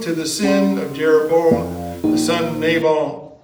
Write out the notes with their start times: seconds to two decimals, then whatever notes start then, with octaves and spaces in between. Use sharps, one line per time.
0.43 C#4 F#5 C6
1.51 F2 D5 F5
2.04 A#1 A#2 D#4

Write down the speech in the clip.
to the sin of Jeroboam, the son Nabal,